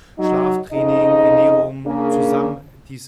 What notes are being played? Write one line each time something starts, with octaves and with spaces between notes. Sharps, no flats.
F#3 D#4
F2 C#3 D#4 D#5
C#3 A#3 D4